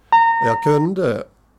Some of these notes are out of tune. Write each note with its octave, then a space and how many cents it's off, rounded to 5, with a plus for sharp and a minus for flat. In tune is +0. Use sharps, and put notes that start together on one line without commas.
A#5 -25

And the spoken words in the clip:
Och jag kunde